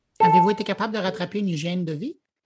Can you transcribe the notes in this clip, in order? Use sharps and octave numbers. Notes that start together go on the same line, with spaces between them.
A4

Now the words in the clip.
Avez-vous été capable de rattraper une hygiène de vie?